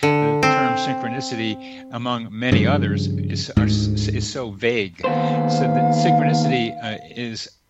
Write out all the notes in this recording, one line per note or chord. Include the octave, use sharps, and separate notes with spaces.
D3
C4
G2 C#3 F3
D2 G#2
D#2 B3 C5 F5